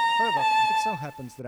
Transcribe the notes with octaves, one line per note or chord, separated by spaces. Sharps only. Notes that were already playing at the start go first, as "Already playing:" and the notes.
Already playing: A#5
A5